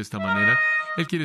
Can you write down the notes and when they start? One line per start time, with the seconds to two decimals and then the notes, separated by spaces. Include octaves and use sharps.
0.19 E5
0.27 A#4
0.35 D#5